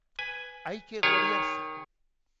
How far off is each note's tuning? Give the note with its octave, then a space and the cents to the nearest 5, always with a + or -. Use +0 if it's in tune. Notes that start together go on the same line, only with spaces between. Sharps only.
B4 +10 G#5 +0
D#3 +0 G#4 -40 C#5 +0